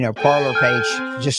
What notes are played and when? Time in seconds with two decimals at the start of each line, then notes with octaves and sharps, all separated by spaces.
0.17 A4 G5 G#5
0.55 F6 G6
0.97 C4